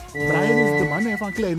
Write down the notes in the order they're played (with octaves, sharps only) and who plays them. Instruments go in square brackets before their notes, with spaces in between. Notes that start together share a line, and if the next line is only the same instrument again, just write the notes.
[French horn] D3 [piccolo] B6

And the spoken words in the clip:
Brian is de man van Klein.